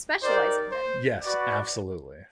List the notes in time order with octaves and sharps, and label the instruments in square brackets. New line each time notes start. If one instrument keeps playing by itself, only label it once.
[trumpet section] D#4 G4 A#4 D5 [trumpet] C5
[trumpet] C5
[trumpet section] F#4 B4 D5